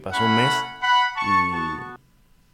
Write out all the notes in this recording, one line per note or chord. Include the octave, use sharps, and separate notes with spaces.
A3 C#4 E4 F#5 B5
F#5 B5
A5 C#6
B3 F#4 A5 C#6